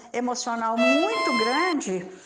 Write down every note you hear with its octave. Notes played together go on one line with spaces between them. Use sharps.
E5
C6